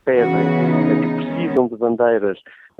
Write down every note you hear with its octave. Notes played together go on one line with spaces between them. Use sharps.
C#3 E3 B3 F#4
D#4
D#3 G#3 B3 C#4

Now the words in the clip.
pedem, ah, que precisam de bandeiras